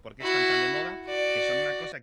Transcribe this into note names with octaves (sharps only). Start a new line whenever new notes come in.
E4 F#4
F#4 D5